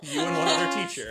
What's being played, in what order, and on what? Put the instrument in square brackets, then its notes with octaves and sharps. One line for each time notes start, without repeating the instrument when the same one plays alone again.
[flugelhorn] C#4 [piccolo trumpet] F4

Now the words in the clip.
You and one other teacher.